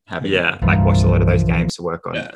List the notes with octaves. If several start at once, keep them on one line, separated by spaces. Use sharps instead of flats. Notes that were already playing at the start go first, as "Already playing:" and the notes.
C2 G2 A#2 E3 F3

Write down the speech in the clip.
Having Yeah. like watched a lot of those games to work on Yeah.